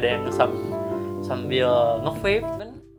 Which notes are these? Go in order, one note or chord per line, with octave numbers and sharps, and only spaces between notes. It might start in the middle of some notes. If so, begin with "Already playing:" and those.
Already playing: G2
G3 A4
F4
G4
A2
G3
E4
G2 F4
G2
D3
A2 E4
A2
A2
E4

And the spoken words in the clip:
ada yang sam- sambil nge-vape kan